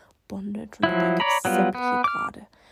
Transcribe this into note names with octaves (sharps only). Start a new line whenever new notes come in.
F3 F#3 E4
C#5 D5 A#5 B5
F#3 G3 B3 F4
B3
D6 F6